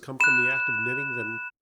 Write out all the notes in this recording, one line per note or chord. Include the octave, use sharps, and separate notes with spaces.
B5 F#6 E7